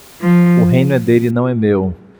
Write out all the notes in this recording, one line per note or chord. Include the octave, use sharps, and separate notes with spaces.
F3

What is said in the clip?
O reino é dele, não é meu.